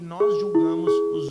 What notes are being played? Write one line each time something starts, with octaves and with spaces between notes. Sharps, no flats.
G#4
E4
G#4